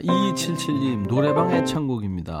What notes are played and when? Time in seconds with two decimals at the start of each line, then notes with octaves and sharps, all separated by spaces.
0.08 C3 C4 C5
0.40 E3 G3
0.72 A2
1.05 G3
1.17 D5
1.27 C5
1.36 C3 A4
1.52 C4 C5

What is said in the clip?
2277님, 노래방 애창곡입니다.